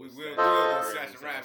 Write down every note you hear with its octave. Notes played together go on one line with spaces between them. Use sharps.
F4 A4 C5 D#5